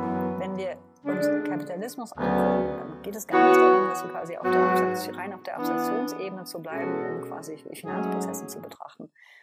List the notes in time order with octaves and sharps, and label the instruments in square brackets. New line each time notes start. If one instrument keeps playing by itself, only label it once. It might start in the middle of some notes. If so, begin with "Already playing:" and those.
Already playing: [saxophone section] F#2 E3 B3
D3 G#3 D4
D2 C#3 F#3 B3
E3 B3 F#4 C#5
G#2 F#3 B3 F#4
E3 B3 D4
B2 G#3 C#4 F#4 A4
G#2 F#3 A3 C#4 G#4